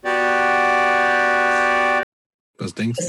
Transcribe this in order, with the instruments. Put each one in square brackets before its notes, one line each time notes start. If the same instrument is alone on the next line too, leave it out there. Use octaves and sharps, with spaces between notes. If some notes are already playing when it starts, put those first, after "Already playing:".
[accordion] B3 F#4 G4 D5